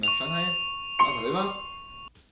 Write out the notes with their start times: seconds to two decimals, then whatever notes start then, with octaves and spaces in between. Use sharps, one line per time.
0.03 C#6 F7
0.99 C6 C#7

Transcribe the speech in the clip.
nach Shanghai, was auch immer.